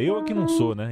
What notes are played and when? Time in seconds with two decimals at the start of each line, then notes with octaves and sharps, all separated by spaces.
0.08 D#4
0.35 E4